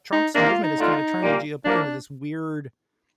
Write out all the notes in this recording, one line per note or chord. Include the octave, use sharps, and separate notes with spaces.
D#4
C3 D#3 A#3 D4
F4
D#4
D3 A3 D4 F4
A#2 G3 A#3
A2 F3 A#3 D4